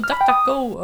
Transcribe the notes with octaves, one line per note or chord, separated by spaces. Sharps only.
F6
B5
G5
D#6